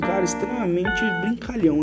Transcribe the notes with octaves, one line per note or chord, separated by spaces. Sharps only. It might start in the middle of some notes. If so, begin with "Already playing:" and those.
A#3 D4
A4 F#5